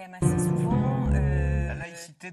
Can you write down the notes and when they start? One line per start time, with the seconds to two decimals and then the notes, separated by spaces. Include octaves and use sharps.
0.22 F#2 B2 D3 F3
0.71 C3 G#3 B3
1.05 C#2